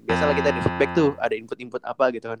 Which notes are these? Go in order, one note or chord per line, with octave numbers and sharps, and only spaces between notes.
F2